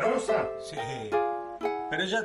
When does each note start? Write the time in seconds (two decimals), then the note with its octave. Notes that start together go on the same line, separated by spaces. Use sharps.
0.04 A4
0.28 G4 A4 C5 E5
0.77 A#4 D#5 G5
1.12 F4 G#4 D5 F5
1.61 E4 G#4 F#5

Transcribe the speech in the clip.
Rosa? Sí, pero ya